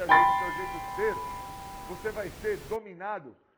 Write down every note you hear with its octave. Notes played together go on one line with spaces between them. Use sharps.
G5 G#5 B5 C6 A6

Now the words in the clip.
agir, no teu jeito de ser, você vai ser dominado